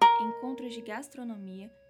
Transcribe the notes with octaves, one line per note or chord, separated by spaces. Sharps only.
A#4